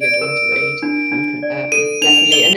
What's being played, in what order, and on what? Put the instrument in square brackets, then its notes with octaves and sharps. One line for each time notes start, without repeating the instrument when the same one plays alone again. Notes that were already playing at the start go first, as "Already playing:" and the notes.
Already playing: [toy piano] D5 [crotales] D7
[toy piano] A#4
A#4
D4
D4
D5
[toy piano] A4 [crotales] D#7
[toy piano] D4 [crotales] F7
[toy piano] D#5 [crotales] G7